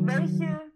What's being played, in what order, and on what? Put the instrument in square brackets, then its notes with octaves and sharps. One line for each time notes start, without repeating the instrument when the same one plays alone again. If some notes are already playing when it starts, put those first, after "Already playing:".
Already playing: [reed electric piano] D#3 F#3